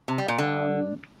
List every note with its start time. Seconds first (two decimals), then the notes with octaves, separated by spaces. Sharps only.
0.08 C3
0.18 G3
0.28 A#2
0.38 D3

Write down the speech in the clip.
um,